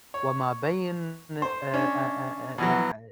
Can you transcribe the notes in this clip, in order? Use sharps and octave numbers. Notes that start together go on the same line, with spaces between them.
C#5
C5
C#4 D4
B2 E3 F#3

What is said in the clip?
وما بين آه، آه،